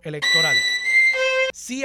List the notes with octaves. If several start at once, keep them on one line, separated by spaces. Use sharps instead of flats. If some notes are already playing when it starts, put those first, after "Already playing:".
B6
C7
C5